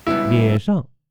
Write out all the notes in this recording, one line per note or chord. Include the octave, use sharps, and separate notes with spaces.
C#2 B2 G3 B3 E4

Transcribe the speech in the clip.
脸上